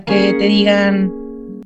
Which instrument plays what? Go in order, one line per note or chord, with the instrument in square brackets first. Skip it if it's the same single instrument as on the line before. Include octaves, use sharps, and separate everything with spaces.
[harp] A#3 C#4 G#4 C#7